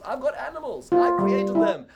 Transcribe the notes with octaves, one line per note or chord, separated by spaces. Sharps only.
F4
G3
E4